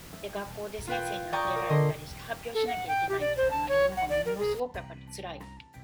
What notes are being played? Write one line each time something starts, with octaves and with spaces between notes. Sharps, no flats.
F4 B4 G5
D5 G5 A#5 C#6 D#6
A#4
D3 D#5 C6
A4
F#5
G5
G4
D5
C5
A5
C#5
F#5
D5
A#4
G#4